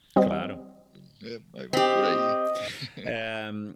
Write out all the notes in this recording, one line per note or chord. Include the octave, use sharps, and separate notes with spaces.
G3 C4 D#5
C4 G4 D#5 B6